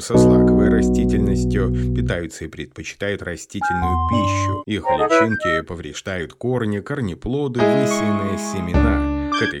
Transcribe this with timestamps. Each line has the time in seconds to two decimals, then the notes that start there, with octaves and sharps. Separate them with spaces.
0.14 B1 B2
3.61 G#5 F6 G6
3.82 E2 F#5 C6
4.11 G2 D4 D5 F#7
4.84 C5 C#5 G5 A#5
4.97 D#4 G#4 A4 F#5
5.09 E4 B4 C#5 E6
5.28 G6
5.40 D#5 E6
7.59 G#3 E4 G#4
7.91 C#6
8.74 C#2 D4
9.32 D6 G6 G#6